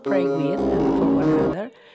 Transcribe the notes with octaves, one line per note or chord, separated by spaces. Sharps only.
C#3
C#3
C2
A1
F#2
D#3
C2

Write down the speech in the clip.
pray with and for one another,